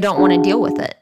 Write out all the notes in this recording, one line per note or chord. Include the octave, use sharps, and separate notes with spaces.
D4 F#4 G#4 F5 F#5 A5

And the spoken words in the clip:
don't want to deal with it.